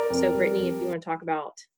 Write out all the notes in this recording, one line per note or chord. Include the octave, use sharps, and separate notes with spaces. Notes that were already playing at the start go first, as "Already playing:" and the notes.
Already playing: A#4 D5
F2
G3
F2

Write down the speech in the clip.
So, Brittany, if you want to talk about